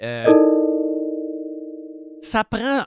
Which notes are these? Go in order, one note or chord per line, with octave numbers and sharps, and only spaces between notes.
D#4 E4 A4 A#4 D5 D#5